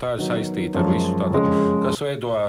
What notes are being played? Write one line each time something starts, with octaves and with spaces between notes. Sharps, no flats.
D#3 F#3 B3 D#4 F#4
F#2 F3 G#3
F2 C#3 G#3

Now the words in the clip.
Tā ir saistīta ar visu, tātad, kas veido